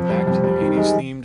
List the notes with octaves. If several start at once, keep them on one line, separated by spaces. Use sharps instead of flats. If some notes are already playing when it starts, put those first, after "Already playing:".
Already playing: F2
G3
F2
G3
D#3
G#3